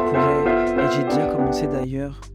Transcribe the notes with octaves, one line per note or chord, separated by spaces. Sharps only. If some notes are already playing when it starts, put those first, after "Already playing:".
Already playing: B3 F4 A4 C5 E5
B3 F4 A4 C5 E5
B3 F4 C5 E5
B3 F4 C5 E5
B3 D4 G4
B3 D4 G4